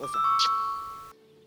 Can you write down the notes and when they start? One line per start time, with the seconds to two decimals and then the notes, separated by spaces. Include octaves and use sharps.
0.04 D6
0.14 E6
0.24 C#6